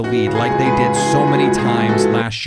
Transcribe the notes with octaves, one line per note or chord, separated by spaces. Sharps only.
E3 F#4
C#3
G#4
C#2
G#4 B4
C#3
E3 G#4
C#2
F#4
C#2
G#4
C#2
E3 F#4 A4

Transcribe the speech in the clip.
lead like they did so many times last